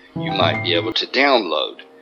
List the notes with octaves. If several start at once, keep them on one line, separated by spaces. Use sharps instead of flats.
E3
G5
A2
C7
E4